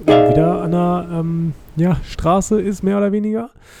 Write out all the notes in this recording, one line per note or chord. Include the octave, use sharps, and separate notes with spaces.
D#4 G#4 D5 E5 F5